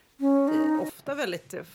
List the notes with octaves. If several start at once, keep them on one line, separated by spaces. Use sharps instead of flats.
C#4
D#4